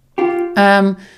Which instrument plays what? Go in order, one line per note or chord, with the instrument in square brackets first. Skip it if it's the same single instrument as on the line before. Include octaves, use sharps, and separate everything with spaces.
[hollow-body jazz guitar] F4 G4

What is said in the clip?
ähm,